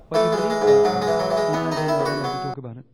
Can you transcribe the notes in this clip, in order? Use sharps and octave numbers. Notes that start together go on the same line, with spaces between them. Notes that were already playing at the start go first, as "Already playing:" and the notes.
E3 A3
G#3
E3
G#3
G#2
G#3
G#2 F#3
G#3
E3
F#3
E3
G#3
E2 B3
D#3 D#4
E4
E2
F#4
F#3